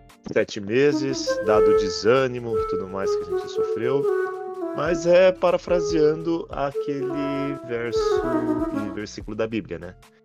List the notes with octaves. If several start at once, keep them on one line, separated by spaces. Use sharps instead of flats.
D#4
E4
C5
A4
A4
G#4
F#4
A4
A4
G#4
F#4
F#4
E4
G#4
A4
F#4
E4
A4
G#4
F#4
E4
D#4
D#4
E4
C#4